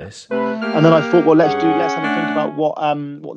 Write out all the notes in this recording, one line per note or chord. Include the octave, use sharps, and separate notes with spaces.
C3 A3 B4
A#3 G4 F6
G2 C#4 G#4 F#5
A3 D4